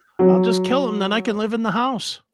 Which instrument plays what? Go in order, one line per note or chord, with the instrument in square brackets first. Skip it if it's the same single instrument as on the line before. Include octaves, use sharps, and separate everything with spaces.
[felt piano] F#3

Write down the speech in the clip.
I'll just kill him, then I can live in the house.